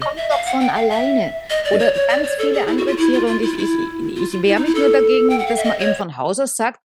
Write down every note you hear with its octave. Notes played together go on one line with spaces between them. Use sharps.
D#5
E5
F5
F#5
G5
F5
E5
D#5
D5
C#5
C#5
D5
C#5
A4
G#4
E4
F#4
F4
E4
F4
F4
E4
F4
E4
F4
F4
E4
D#4
E4
A4
G5
F#5
F5
E5
D#5
C#5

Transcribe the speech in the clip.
kommt doch von alleine. Oder ja. ganz viele andere Tiere. Und ich, ich, ich wehre mich nur dagegen, dass man eben von Haus aus sagt,